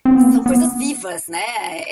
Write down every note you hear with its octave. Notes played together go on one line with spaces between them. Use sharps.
C4
B3
A#3
B3